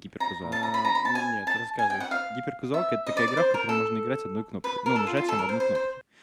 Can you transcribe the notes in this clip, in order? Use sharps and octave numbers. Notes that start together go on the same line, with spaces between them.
A#5
A5
A#5
B5
A#5
B5
A5
G#5
A5
G#5
G5
F#5
F5
E5
D#5
D5
D5
C5
A#4
A4
B4
A#4
A4
F4
F4
A4
A#4
C5
C5
C5